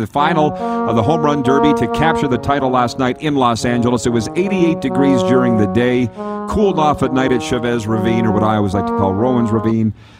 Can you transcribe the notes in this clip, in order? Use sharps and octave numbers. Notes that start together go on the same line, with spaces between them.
F#3
A#3
A#3
A#3
A#3
C#3
C#3
D#3
F#3
F#3
G#3
F#3
D#3
F#3
A#3
G#3